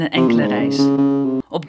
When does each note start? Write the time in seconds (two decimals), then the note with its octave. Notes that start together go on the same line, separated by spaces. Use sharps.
0.17 C3
0.28 A#2
0.41 G#2
0.60 C#3
0.78 C#3
0.98 C#3
1.25 C3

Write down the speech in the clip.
een enkele reis, op